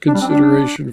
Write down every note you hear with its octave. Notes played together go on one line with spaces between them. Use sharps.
D4
G3
C4
D4